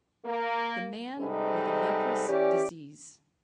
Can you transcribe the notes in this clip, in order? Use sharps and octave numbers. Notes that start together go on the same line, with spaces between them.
A#3
G#2 C3 G3 D#4 A4 B4
E3 C#4 G4 D5